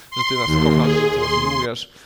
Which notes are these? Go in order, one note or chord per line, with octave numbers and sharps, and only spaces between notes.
C6
D#2
G#4
C6